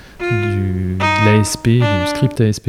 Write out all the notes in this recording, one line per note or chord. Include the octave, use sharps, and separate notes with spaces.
F4
D#4
D4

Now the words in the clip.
du, de l'ASP, du script ASP.